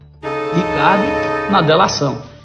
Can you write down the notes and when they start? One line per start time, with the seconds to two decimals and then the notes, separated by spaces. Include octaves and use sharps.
0.23 C#3 D#4 A4 D#5